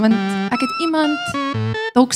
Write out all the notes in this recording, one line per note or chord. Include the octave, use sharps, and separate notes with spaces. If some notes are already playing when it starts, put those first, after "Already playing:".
G3
E6
F5
C#4
A2
A4